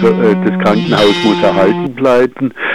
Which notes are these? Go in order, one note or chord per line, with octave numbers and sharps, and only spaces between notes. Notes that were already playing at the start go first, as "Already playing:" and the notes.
Already playing: F#3
F3
D#3
F3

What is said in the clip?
äh, das Krankenhaus muss erhalten bleiben,